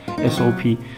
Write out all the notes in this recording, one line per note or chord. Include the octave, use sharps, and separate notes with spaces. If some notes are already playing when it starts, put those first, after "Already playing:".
F4
D#4
D#3
F#3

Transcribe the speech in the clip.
SOP。